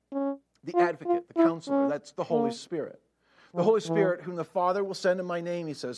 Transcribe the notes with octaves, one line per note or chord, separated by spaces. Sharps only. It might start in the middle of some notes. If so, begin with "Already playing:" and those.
C#4
F4
F4
E4
C#4
A#3
F3
E3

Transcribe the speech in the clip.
the advocate, the counselor. That's the Holy Spirit. The Holy Spirit, whom the Father will send in my name, he says.